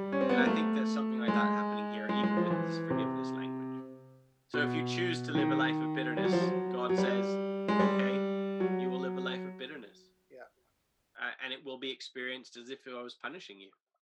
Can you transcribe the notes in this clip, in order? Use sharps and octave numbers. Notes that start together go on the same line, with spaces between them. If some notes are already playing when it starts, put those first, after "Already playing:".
Already playing: G3
C#4
C4
B3
A#3
A3
G#3
G#3
G#3
F3
E3
C3
B2
D#3
G3
F#3
F3
F#3
F#3
G3
G#3
G3
F#3